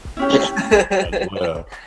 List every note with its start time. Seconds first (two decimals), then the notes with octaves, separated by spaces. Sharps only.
0.17 E4
0.19 C#4
0.22 G4